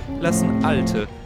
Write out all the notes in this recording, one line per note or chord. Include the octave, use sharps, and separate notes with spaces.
C#4
A2 F3
C3
C3
F3